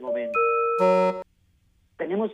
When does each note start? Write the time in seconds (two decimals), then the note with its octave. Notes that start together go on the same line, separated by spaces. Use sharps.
0.07 D5
0.34 A#4 E6 D#7
0.80 F#3